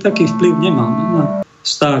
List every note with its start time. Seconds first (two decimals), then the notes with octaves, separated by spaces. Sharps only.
0.06 G3
0.11 A3
1.14 G3